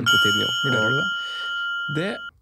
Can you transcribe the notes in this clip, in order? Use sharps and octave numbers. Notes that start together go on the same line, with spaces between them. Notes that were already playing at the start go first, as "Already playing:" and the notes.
F6 F#7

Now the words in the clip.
Coutinho. Vurderer Og du det? Det